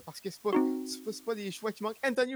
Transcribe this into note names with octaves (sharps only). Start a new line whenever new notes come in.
C4 D#4 F#4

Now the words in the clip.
parce que c'est pas, pas, pas, des choix qui manquent. Anthony